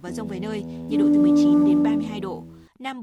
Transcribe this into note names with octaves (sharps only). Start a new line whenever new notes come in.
E2
D4